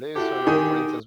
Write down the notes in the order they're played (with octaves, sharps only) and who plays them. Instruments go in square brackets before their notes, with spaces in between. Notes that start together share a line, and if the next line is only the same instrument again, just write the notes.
[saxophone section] D3 D4 G4 [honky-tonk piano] E4 F#4 A4
[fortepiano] D#3 [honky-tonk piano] G#5 D#6